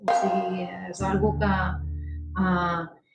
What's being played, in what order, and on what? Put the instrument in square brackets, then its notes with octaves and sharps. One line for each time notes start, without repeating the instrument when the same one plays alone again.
[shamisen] G4 F5
[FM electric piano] D#2 A#2 D3